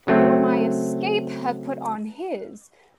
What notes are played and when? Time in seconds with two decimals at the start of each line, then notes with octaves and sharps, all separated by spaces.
0.07 C#3 F#3 A3 C4